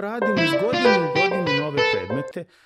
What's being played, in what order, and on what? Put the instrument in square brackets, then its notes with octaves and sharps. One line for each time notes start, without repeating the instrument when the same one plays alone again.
[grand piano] C5
[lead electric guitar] E4
[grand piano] D5
[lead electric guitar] F4
[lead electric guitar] G4 [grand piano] B4
[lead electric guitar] G4
[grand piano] C5
[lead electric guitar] B4
[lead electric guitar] A4 [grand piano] B4
[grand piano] C5